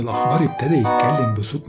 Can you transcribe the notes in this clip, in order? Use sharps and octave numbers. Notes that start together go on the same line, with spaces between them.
B3 D#4 F#4 C6
G5
G#5
G5
B3 D#4 F#4 F#5
D5
D#5